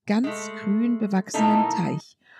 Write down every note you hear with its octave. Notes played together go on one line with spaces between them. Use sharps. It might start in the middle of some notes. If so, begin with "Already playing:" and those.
G#3 A3
B2 A3 A#3 D#4 E4 A4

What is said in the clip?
ganz grün bewachsenen Teich,